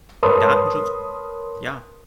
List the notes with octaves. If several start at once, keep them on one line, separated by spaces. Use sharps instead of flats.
A#4 B4 C#5 A5 C6 D#6